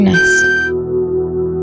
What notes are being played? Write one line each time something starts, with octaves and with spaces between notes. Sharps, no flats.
G6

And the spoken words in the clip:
nest?